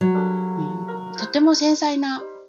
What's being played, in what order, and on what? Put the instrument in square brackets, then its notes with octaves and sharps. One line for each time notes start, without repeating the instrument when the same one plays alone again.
[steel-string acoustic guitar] F#3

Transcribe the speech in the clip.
うん、とても繊細な